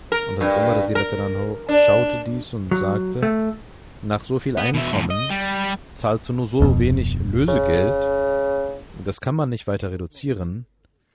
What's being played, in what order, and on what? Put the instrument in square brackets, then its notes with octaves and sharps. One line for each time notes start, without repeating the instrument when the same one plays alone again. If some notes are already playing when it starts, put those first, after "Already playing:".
[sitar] A#4
G2
A#4
D4
[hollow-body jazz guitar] F#3
A3
[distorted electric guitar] B3
B2 E5
E2 A2
D#5
G3
[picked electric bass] D1 F2 B2
[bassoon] C#3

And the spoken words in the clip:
Und Hazrat Umar schaute dies und sagte, nach so viel Einkommen zahlst du nur so wenig Lösegeld, das kann man nicht weiter reduzieren.